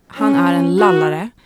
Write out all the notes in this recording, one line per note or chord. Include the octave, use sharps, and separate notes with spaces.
C#4
F#4